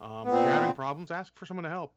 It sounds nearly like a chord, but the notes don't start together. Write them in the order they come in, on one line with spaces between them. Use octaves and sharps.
B3 A#2 C4